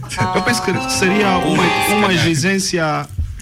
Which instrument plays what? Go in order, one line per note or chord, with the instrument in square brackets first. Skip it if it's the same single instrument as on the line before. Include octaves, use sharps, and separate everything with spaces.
[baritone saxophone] F#3
[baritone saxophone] C4 [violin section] E6
[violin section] A#3 F#4 G4 [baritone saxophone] C4
[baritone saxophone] G#2 [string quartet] G4 G#4 [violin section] C#5 A5 D6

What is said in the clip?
Eu penso que seria Um uma, uma exigência